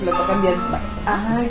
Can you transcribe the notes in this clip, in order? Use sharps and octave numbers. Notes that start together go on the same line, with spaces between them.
C#5 A5 D#6
E6